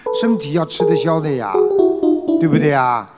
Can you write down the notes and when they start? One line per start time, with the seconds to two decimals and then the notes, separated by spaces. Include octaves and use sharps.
0.06 A4 B4
0.80 G#4 A#4
1.54 F#4 G#4
1.71 G4
1.79 E4 F#4
2.03 D#4 F4
2.28 D4 E4
2.53 A3 B3